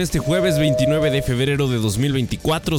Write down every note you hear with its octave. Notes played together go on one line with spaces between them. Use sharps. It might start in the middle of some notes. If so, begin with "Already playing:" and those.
B2 D#5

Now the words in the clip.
este jueves 29 de febrero de 2024.